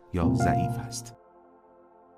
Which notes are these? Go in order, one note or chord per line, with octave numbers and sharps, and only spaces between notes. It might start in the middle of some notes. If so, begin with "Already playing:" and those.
C2 A#2
F5